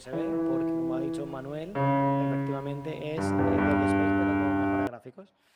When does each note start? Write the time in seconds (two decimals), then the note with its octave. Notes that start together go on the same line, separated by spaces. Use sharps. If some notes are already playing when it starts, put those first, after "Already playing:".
0.13 E3
0.32 E3
1.75 C#3
3.18 G2
3.39 E2
3.58 G2